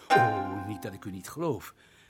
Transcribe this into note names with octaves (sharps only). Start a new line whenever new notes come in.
G#3 C4 F4 G5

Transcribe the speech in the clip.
Oh, niet dat ik u niet geloof.